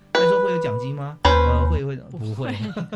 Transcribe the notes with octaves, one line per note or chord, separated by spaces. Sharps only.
B4
D#2 C#4 B4 C5